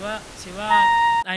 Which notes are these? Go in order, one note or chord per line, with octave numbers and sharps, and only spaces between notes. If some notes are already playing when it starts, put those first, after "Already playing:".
A#5